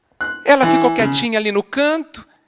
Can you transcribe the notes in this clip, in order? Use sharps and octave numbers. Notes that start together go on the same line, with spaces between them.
F#6
E3
C#3